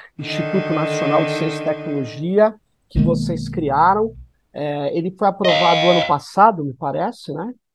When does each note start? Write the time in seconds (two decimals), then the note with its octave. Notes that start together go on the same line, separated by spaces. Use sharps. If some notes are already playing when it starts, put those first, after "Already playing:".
0.23 D3 D#3 D#4
2.96 B1 D#3 G#3 A#3
5.45 D#5 F5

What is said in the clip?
Instituto Nacional de Ciência e Tecnologia que vocês criaram. É, ele foi aprovado ano passado, me parece, né?